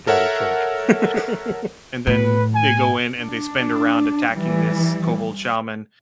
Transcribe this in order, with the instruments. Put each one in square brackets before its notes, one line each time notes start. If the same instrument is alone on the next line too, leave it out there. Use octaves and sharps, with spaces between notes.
[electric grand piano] A4 A#4 C#5 E5 F#5
[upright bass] A2 [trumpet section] B4
[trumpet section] G#5
[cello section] D4
E3 G3